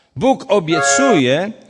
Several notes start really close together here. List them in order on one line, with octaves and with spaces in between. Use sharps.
F5 G#4 C#5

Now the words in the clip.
Bóg obiecuje,